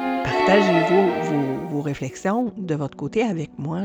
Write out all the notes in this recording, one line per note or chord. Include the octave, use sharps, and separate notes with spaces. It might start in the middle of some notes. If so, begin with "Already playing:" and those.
Already playing: C4 F4 G#4
D4 F#4 A4 E5
D4 F4 A4
A#3 D#4 G4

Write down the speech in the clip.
partagez vos, vos, réflexions de votre côté avec moi.